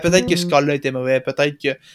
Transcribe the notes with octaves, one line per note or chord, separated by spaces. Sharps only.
F3
B3
F3